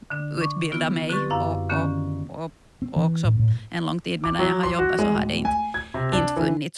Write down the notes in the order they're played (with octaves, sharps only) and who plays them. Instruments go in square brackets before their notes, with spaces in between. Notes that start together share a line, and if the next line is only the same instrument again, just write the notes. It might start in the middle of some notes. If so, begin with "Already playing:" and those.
[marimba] D3 D4
C#6 D6
B3 E4 F4
D3 C4 G4 B4 C#6 A6
F#2 E4 F5 D6
D3 D#3 A#3 C#4
[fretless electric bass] C4
E3
A2
A2
[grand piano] D6
F#3
C6
F#4
G#3
D1
G#5
G#6
C3
D4
E3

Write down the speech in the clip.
utbilda mig och, och, och, och också en lång tid medan jag har jobbat så har det inte, inte funnits.